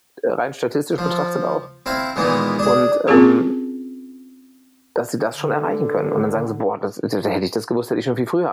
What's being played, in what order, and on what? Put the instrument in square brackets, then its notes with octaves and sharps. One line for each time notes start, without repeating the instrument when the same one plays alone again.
[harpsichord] F3
C4 E4 F5
A#2 D#3 E3 G#3 B3
D4 G#4
[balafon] C4 C#4 F4 G4 G#4 A#4
[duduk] D3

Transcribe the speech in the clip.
äh, rein statistisch betrachtet auch. Und ähm, dass sie das schon erreichen können. Und dann sagen sie, boah, das, hätte ich das gewusst, hätte ich schon viel früher